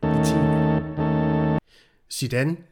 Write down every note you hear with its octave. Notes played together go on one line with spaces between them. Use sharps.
D#2 D#3 A3 C#4 A4
D#2 D#3 A3 C#4 A4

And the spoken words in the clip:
i 10. Zidane